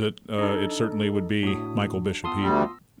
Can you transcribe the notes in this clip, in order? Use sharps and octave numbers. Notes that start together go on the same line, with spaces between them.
D4 D#4 A4 D#5
A2 D4 F#4 D#6
B3 F4 A5 C6 D#6
D2 G3 E6 A#6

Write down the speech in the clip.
it, uh, it certainly would be Michael Bishop. He,